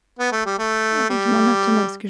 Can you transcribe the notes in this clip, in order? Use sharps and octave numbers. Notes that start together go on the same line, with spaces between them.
B3
A3
G3
A3
G3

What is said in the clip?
Jeg tenker Man møter mennesker